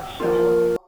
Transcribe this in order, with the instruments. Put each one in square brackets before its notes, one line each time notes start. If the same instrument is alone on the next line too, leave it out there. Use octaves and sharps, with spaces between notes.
[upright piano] F3 A#3 F4 [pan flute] A#4